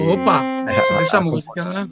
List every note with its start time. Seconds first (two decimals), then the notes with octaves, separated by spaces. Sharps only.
0.15 C4
0.69 C5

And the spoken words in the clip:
Opa, sobre essa a- a- música, né?